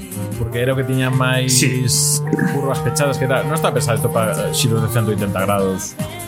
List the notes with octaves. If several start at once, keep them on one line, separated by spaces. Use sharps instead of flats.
G#2
A#2
C3
D3
D#3
D#3
D3
D#3
F3
D#3
D#3
D3
A#2
G#2
G#2